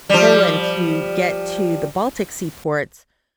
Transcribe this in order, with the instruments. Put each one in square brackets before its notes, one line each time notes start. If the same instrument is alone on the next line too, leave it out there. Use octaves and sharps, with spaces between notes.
[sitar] F3 G3